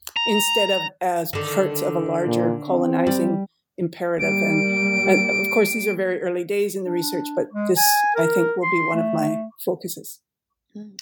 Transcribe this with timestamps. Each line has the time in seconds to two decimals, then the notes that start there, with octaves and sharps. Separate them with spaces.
0.17 A#5
1.33 D3 D#3
2.27 A#2
2.69 C4
3.07 G3
4.19 G3 A#3 D7
6.85 D4
7.52 G#3
7.77 G#5
8.15 A#4
8.62 C6
8.94 A3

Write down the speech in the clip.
instead of as parts of a larger colonizing imperative. And, and of course, these are very early days in the research, but this, I think, will be one of my focuses.